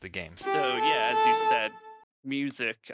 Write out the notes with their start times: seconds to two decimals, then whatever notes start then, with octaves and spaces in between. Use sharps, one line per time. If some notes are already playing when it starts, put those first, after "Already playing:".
0.44 G4
0.78 A4
1.13 A4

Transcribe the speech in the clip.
the game? So yeah, as you said, music